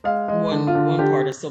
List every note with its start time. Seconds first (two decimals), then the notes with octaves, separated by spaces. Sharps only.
0.04 G#3 F5
0.28 G#3
0.52 D3
0.67 F4
0.75 D3
0.99 D3 G4